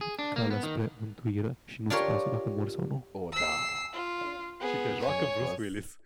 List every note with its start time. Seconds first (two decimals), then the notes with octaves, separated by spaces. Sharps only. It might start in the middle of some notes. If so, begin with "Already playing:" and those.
0.01 G#4
0.19 D4
0.36 A#3
0.51 B3
0.63 D#3
1.90 D4 F4 G4 A#4 C#5
3.32 E6 C7
3.93 F4
4.60 B3 G#4
5.04 C#5 G#5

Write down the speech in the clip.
calea spre mântuire și nu-ți pasă dacă mori sau nu. Oh, da. Și te Ești joacă norocos. Bruce Willis.